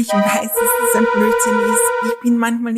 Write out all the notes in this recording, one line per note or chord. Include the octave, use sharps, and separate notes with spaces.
D#5 G5 B5
A#4 B4